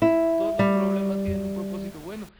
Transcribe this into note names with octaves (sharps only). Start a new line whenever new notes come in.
E4
G3